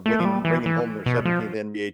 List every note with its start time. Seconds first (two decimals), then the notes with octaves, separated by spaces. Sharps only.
0.06 A3
0.20 F3
0.25 G3
0.45 E3
0.66 E3
1.06 B2
1.25 F3